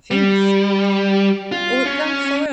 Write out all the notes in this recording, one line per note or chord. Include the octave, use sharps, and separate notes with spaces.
G3
F4
C#4